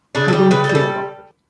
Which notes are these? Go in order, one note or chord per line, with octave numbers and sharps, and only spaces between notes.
C#3 D4
A4
G3 G4
C#3 B4
A4
G3
A4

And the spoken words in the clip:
I don't care about it.